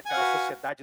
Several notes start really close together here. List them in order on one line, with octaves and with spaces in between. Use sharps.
G#5 F#5 F5 F#4 B4